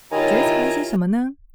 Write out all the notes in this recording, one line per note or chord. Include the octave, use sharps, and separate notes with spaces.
D#3 E4 F4 G4 C#5 G#5 A#5 B5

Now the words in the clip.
觉察一些什么呢？